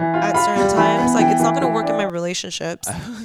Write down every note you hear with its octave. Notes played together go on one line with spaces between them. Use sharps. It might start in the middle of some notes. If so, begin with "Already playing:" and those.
Already playing: E3
F4
F4 B5
G3
E3 B5
B3
E3 G5
E3
E3
D4